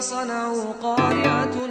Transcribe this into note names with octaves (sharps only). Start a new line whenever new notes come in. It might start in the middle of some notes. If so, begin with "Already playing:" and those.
Already playing: G3
G2 D3 F#3 B3 E4
E3
D3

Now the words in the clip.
صنعوا قارعة